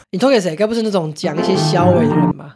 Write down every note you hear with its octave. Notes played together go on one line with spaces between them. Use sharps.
F#3
G#3 A3 C4 F4
D#3 A3 G4
G#2 C#3 F3 F#3 C#4 D#4
A#3 G4
C#2 D3 F3 D#4 A#5